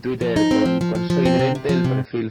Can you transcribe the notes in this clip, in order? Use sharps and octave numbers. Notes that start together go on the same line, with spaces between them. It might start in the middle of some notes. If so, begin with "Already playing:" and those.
F3
D#4
C4
F3
F3
F3
F3
C4
C3
C3
F3
C3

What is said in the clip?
Twitter con, con Soy Inherente, el perfil